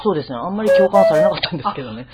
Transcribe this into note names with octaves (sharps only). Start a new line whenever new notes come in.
C#5
E5
D#5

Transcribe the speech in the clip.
そうですね。あんまり共感されなかったんですけどね。